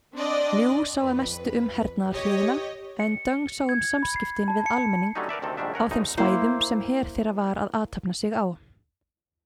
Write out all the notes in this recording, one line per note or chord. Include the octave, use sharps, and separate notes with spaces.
C4 D4 D5 D#5
F2 B4
G4 C#5 D#5
C#7
G#6
B5
C7
A5
C#7
D3 F#3 G3 A3 C#4 D#4
A#4 B4 D5 E5
D2 C3 D#3 C4 A4
A#1 G#2 D#3 G3 D4 E5
C#4 A#4 F#5
A#1 F#2 A2 D#4
A#3 E4 C5